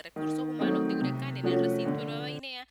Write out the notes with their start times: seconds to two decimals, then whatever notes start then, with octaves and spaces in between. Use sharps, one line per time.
0.16 D#3
0.59 F#3 A3 C4 D#4
1.01 C3
1.43 F3 A3 C#4 F#4
1.85 D3